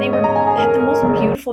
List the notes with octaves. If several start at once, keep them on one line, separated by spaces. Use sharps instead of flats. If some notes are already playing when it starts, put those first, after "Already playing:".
Already playing: G#2 G#3 C#4 C#5 D#5
D#5
A#5
G#5
G#4
A#4
A#4
F#1 F#2 C#3